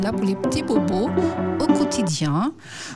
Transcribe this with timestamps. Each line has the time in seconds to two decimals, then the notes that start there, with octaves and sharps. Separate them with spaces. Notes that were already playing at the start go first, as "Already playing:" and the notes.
Already playing: B2 F#3
0.13 G3
0.44 E2 C4
0.76 F#2 D4
1.07 F#2
1.17 F#4
1.22 E4
1.38 F#2
1.69 G3 D4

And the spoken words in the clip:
là pour les petits bobos au quotidien.